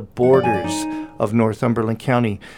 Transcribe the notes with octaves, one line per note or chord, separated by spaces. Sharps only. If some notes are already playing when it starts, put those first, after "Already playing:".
F#5
D5
G#5
D5
D#4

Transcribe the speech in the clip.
borders of Northumberland County.